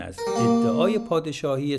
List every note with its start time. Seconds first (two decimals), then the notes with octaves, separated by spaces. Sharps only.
0.18 A#4
0.27 G3
0.36 A#3